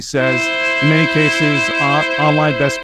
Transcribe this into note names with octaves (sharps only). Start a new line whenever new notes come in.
E4 C5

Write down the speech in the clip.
says, in many cases, uh, online best